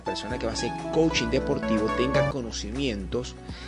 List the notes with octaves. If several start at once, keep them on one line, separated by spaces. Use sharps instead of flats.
E4 A5
C#3
E3 G#5
E4
D4 B4
A3
A3 C#5
D4 C#5
C#3 D5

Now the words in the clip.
persona que va a hacer coaching deportivo tenga conocimientos